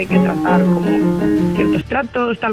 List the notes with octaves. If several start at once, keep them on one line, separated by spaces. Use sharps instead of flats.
F#3 C#4 G#4 C#5
D#3
F#3 C#4 G#4 C#5
F3
G#3 D#4
F3
G#3 D#4
F3
G#3 D#4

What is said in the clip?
hay que tratar, como ciertos tratos, tal.